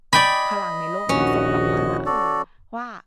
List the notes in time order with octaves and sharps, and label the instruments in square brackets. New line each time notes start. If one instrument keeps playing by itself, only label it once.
[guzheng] D5 G5 G#5 [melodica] D#5 [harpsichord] B5
[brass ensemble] A#1 D#2 F#4 [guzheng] C#4
[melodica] F#4 A4 D5